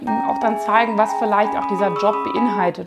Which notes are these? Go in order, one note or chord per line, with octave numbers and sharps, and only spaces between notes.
C#4 G5 A#5
G#4 E5 G#5
C#4 B5
A#5
G#5
G#4 G5 A#5
C#4 G#5 B5
B5 D#6
G#4 B5 D#6
C#6 E6
C#4 B5 D#6
G#5 B5
G#4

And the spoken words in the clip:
ihm auch dann zeigen, was vielleicht auch dieser Job beinhaltet.